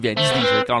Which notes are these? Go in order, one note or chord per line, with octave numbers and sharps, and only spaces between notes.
A3 C5
B3
C4 B4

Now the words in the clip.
viene, disdice il clown